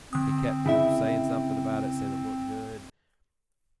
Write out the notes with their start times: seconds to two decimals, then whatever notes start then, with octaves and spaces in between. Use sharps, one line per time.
0.13 D3 C4 D#6
0.66 C#3 E4 E5